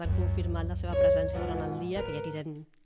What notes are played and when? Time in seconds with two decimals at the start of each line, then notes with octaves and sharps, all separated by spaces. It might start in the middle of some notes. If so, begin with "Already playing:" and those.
0.04 C#2 F#2
0.89 D#4 C#5
1.33 F2 G#2 B2
1.96 G#2 A#4 B4